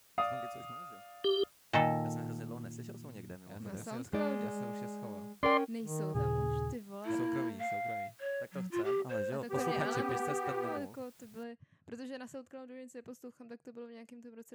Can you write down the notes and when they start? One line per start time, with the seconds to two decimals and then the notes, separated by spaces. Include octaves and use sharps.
0.18 D5 F5 D#6
1.24 G4
1.73 A#2 D#3 A4
4.13 G#3 D5
5.43 C#4 A#4 D5 G5 C6
5.83 D#3
6.15 D#2 A#2 C#3 G#4
7.05 E4
7.59 F5
8.20 C#5
8.53 F#3
8.71 F4
8.84 G4
9.09 C5
9.50 B3 G4